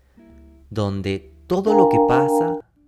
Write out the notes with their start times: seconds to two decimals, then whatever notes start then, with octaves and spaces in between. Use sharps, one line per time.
1.66 D4 A#4 F5 G5 G#5 A#5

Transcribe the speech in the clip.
donde todo lo que pasa